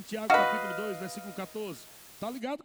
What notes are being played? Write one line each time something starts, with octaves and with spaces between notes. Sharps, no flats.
F#4 B4 D#5 F5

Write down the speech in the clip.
Tiago capítulo 2, versículo 14. Está ligado